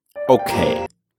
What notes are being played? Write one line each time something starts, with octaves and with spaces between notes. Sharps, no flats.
D5
F5
G5
F2 C3 A#3 D4 A#5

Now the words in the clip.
Okay.